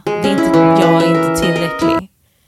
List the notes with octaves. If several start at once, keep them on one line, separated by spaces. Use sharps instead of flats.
G#3
C#4
E4
E3
B4
E5
A#4
D#5
A#4
E4